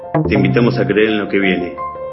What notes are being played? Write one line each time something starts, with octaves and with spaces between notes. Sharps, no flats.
D#3
E2
C3